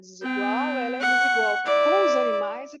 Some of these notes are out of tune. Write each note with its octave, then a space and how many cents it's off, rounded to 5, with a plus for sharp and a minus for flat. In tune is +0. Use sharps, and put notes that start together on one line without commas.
C4 -45 G5 +0
F#5 +0 C#6 -10
E4 -10 D5 +0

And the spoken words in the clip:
desigual, ela é desigual com os animais e